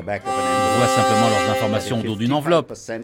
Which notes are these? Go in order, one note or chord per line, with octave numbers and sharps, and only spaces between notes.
C4 G4